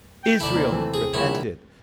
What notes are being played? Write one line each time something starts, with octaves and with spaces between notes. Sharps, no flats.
G5
D#2 C3 E4 A4 D5
A#3 C4 D4
E3 A3
G#4
A#1 D3 G3 E4 F#4 C#5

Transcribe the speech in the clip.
Israel repented.